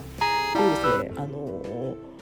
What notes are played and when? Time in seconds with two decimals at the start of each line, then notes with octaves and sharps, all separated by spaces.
0.21 G#4 A#5
0.55 G3 E4 F5 A5
0.84 B4 E6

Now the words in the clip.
っていうですねあの